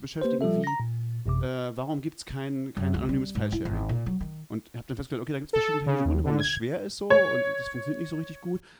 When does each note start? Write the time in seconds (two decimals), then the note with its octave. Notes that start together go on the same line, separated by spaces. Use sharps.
0.22 A#3 G4 B4 C5
0.41 F3 G3 F4 A4 E5
0.64 A#5 A#6
0.80 A#2
1.26 A1 F#2 C3 D6
2.77 F#2
2.94 C#2
3.09 G3
3.35 G#2
3.52 E4
3.65 G#1
3.89 A#2
4.06 F#3
4.21 D#3
5.53 A4
5.86 C#3
6.05 D#2
6.24 D3
6.40 G#6
7.10 C#5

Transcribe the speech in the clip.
beschäftigen, wie, äh, warum gibt es kein, kein anonymes File-Sharing? Und habe dann festgestellt, okay, da gibt es verschiedene technische Gründe, warum das schwer ist so und das funktioniert nicht so richtig gut.